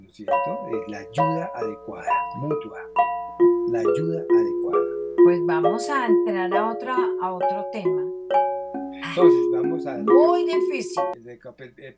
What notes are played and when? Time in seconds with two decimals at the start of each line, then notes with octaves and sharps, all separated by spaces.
0.28 C#5 F5 B5
0.73 A4
1.18 C#5 F5 B5
1.62 A4
2.07 F5 B5
2.51 A4
2.96 F5 B5
3.40 F4
3.85 G#4 B4
4.30 F4
4.73 G#4 B4
5.18 F4
5.63 G#4 D5 F5
6.08 F4
6.51 G#4 D5 F5
6.97 F#4
7.41 C#5 G#5
7.85 F#4
8.31 C#5 G#5
8.74 C#4
9.20 F4 G#4
9.64 C#4
10.08 F4 G#4
10.53 F#4
10.97 C#5 F5 A5 C#6